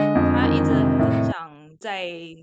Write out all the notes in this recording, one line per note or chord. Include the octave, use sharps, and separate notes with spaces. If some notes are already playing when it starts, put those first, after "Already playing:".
Already playing: D3 G#3 D#5
F2
D#3
C3
A2